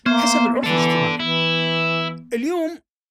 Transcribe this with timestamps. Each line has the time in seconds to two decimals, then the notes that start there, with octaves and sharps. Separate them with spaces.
0.06 A#3 B3 C5
0.64 E3 A4 D5
1.20 E3 E4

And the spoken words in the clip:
حسب العرف الاجتماعي. اليوم